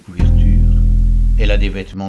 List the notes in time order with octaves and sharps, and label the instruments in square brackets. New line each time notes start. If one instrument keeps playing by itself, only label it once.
[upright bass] E1 C4